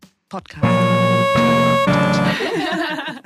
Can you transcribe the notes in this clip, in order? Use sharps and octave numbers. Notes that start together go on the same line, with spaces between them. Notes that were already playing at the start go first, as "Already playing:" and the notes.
A#2 F3 F#3 C#5
F1 A#3
A1 C#3 F#3 D4